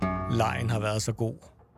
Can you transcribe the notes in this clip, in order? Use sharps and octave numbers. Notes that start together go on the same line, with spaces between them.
F#2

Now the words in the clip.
lejen har været så god,